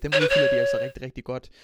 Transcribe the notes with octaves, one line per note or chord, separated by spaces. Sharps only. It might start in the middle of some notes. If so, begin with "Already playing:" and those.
C#5
B4
C#5